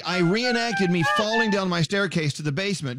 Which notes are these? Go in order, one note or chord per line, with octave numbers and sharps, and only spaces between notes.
F5
F#5
G5
G#5
A5